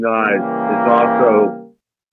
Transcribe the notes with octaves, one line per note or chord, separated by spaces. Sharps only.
C#3 E3 G3 A#3